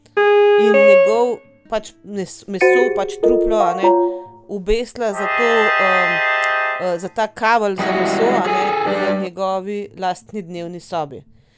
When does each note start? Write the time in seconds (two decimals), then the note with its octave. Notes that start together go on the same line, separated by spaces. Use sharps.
0.17 G#4
0.74 C#5
2.61 F#4 C5 F#5 A6 C#7 D#7
2.79 G4 G#4
3.23 F4 A4 A#4 D#5
3.60 F5 F#5 C#6
3.83 F4 C#5 A#5
5.14 G4 G#4 C5 D#5 E5 A5
7.79 G3 G#3 E4 F#4
8.46 G#4 A4 G#5
8.87 G3 D4 G4 B4 D5